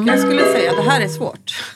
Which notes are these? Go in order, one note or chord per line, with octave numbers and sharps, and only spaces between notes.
G3 C#4 B4 D#5
F4 G4 G#4 B4 D#5 E5
D#3 B5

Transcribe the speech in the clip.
och jag skulle säga att det här är svårt.